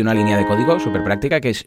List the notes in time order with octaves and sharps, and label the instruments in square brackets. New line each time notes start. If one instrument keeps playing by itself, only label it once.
[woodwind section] G#2 D#4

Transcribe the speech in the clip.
una línea de código súper práctica que es